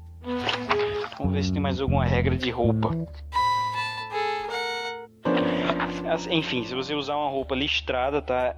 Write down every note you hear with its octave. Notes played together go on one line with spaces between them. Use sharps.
B3
G#4
F#2
F1
A2
E3
B5
A5 B5
G#4 A4
A#4 F#5
F3 B3 C#4 D4 A#4 C5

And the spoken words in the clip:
Vamos ver se tem mais alguma regra de roupa. Enfim, se você usar uma roupa listrada, tá?